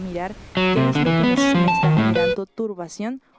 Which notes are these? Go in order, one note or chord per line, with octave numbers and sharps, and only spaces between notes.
F#3
C3
D3
E3
B3
C#4
F3
A5
D#3
A2
B4